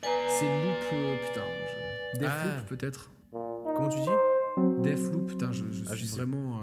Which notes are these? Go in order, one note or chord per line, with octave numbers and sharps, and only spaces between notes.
B4 D5 G#5 A#5
A#2
D#4
C5
F#3 C4